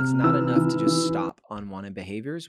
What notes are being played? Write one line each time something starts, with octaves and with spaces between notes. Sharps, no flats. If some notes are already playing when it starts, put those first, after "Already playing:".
Already playing: C3 F6
E3 E6
E3
E3